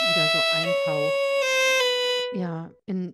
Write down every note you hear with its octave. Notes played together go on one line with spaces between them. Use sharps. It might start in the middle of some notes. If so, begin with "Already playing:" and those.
Already playing: E5
C#5
C5
B4